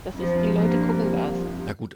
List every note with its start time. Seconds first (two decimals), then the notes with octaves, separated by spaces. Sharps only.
0.13 F2 F3
0.35 C3
0.57 G2 F3 A#3
0.79 G3
1.01 C3
1.24 F3
1.46 C3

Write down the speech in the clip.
Das ist, die Leute gucken das. Na gut,